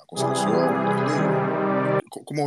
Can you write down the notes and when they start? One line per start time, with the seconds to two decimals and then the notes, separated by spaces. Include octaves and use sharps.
0.15 C3 E3 G3 G#4
1.13 C3 D#3 G3
1.63 D5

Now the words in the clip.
Constitución o de las leyes. ¿no? ¿Cómo